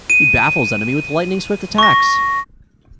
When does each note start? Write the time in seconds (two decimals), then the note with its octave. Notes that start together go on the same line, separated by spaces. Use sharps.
0.10 D#7
1.78 C#6 A#6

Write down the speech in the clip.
He baffles enemy with lightning swift attacks.